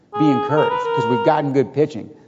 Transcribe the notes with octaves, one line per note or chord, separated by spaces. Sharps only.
G#4
A4
A#4
B4
A#4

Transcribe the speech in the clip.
be encouraged because we've gotten good pitching.